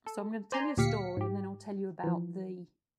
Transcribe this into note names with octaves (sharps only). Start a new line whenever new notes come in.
A4
C5 D5 G#5 A#5 C6
D2 A#2 G4 F5 B6 C#7
G#2 G4
E3 F3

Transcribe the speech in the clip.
So I'm going to tell you a story and then I'll tell you about the